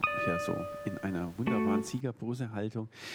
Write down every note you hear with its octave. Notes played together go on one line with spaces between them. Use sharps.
D5 D#6
A3 F#4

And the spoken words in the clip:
ja, so in einer wunderbaren Siegerposehaltung,